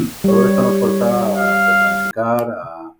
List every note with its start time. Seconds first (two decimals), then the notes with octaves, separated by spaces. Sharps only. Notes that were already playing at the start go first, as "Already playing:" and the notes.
0.24 G3 C#5
1.38 F5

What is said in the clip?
Todo esto nos fuerza a replanificar,